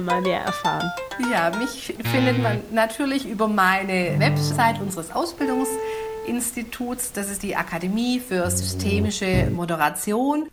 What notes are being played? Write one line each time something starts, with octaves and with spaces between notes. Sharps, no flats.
B4
C#5
D5
A5
F5
C5
G3
A#4
C#4
A#4
A#2
G#2 D3 G3
A4
F#2
B1 G#2 C3